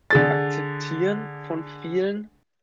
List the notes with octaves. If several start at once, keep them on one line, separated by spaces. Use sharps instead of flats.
D3 G#4 A6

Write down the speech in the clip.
Akzeptieren von vielen,